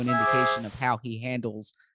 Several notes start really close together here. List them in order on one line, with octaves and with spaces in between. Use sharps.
E5 G#5 G#4 D6 C5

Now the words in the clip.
an indication of how he handles